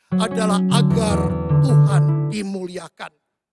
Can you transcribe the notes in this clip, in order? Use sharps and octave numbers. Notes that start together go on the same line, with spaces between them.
F#3
C#4
C#4
D3
E2
E2
E2
D3
D3
D3
E4